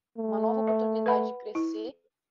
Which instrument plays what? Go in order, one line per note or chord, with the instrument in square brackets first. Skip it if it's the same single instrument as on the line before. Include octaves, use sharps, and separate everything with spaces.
[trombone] A3
[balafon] E5
B4 F#5 B5
E4